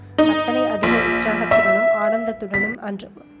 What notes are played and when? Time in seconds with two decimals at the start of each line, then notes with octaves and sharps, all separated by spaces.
0.18 D#4
0.83 A#1
1.51 E5
2.54 B6